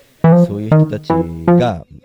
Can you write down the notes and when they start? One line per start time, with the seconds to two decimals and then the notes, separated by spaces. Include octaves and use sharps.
0.24 E3
0.32 F3
0.71 D#3
1.10 E3
1.48 F3